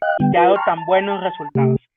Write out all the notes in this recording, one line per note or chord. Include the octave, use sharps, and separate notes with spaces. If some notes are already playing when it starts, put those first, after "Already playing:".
D#5 F5 G5 F#6
D3 G3 B3 G5
F4 B4
G5 A5 A#5 C6 C#6 F6
A5
C3 A3 G4